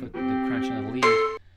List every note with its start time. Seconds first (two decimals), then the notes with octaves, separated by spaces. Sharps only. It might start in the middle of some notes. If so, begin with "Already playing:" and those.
0.15 C4 G4
1.03 A4 C6